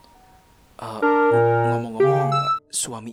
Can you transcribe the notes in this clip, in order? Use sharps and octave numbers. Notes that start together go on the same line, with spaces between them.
D4 A#4
A#2
C#3 G4
E6